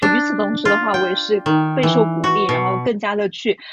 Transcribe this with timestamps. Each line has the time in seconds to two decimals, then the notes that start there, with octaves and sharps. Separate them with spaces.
0.02 D4
0.65 F4
0.94 G5
1.46 D#3
1.83 E3
2.24 F#4
2.49 B2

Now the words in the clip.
与此同时的话，我也是。备受鼓励，然后更加的去，